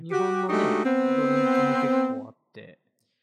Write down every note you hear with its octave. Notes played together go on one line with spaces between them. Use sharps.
F#4 G4
G#3 A3 D4 D#4 F#4 G4
B3 C4